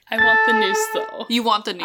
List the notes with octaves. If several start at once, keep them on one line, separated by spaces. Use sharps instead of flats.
A4 A6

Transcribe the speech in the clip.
I want the news though. You want the news.